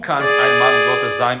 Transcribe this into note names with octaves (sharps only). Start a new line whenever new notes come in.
G#4 D5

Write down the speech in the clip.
kannst ein Mann Gottes sein